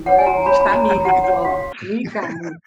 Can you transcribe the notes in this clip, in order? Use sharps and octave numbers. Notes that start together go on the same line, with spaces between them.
C#5 F#5
G#5
F#4 A#5
C#5 B5
B5
F#4 A#5
C#5 A#5
F#4 F#5
C#5 F#5
F#4 F5